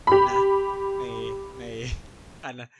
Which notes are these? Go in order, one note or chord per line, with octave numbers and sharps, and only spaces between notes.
G4 B5